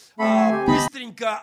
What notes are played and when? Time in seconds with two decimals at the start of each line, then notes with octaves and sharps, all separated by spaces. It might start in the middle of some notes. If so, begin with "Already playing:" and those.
0.19 A3 C4 A4 B5
0.37 G#5
0.51 G4
0.68 D3 B3 D#5 A5 B5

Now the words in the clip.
а, быстренько,